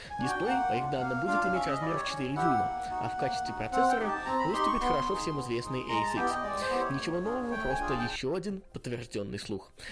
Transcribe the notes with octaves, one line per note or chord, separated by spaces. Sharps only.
G#5
D4 F#4
G5
A#3 F#5
D4 F4
A#3 F5
D4 F4 F5
C#4 E5
D#5
E4 G4 D5
C#5
C#4
E4 G4 F#5
A#3
D#4 F#4
A#3
D#4 F#4
C4 F#5
G5
D#4 G4
A5
C4 A#5
B5
D#4 G4 C6
C#6
B3 C6
D#4 G#4
B3
D#4 G#4
G#3 A#5
A5
B3 E4 G4 G5
D#5
G#3 D5
C5
B3 E4 G4
C#5
A3
D4 F4 G#4
A3 G5
G#5
D4 F4 G#4
A5
G5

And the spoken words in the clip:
Дисплей, по их данным, будет иметь размер в 4 дюйма, а в качестве процессора выступит хорошо всем известный ASX. Ничего нового, просто еще один подтвержденный слух.